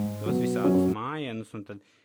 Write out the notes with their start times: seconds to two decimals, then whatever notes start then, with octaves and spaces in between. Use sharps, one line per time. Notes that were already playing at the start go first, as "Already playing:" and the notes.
Already playing: G#2
0.26 B2 F#3
0.64 F#3 C#4
0.68 F#2
0.75 C#4